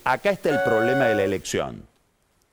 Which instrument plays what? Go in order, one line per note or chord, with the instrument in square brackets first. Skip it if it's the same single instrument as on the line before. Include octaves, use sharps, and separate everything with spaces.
[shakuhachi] C#5 [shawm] F#5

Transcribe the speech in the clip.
Acá está el problema de la elección.